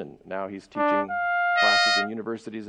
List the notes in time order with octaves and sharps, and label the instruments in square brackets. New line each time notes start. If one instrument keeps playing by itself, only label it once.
[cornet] D4
F5
[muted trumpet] D#5